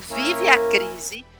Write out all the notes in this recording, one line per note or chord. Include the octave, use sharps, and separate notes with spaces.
A#3 C#4 E4 A#4